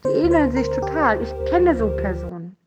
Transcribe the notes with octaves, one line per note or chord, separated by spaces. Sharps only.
D3 C5
D2
C5
D3
A#4
D2
D2 G4
D2
D2
D2
F3
D2
F3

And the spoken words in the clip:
Die ähneln sich total. Ich kenne so Personen.